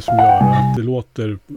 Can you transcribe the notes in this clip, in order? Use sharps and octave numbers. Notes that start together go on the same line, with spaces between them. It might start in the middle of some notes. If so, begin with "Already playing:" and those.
F5
F#5
G5
C2 G#5